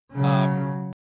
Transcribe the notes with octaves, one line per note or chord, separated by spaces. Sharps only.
C#3 F#3